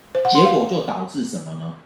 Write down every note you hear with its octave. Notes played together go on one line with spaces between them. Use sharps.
C5
F#5
C6
F5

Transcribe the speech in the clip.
结果就导致什么呢？